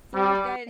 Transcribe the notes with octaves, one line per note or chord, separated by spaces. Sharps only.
G3